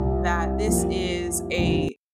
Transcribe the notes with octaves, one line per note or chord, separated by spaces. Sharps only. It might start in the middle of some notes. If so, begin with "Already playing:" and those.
Already playing: C2 A#2 G3
F2 F3 A#3 G4
G1 F2 C3 A#3 F4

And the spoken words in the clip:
that this is a